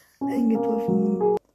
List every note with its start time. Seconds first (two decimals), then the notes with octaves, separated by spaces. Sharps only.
0.21 C#4
0.55 A#3
0.88 F#3
1.21 G#4